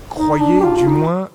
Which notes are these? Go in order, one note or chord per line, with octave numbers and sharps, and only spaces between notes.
D#4
D4
G4
F4
F4
D#4